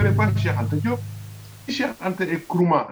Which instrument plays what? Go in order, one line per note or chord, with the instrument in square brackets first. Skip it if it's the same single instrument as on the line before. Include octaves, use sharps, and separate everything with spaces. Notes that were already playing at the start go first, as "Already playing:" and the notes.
[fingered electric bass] G#2 C3 D#3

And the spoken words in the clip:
aurait pas Cheikh Diop, Cheikh Anta et Krouma